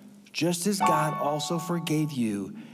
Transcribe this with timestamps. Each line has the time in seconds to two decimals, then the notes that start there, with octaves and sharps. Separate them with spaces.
0.80 F#5 A5 C#6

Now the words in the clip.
just as God also forgave you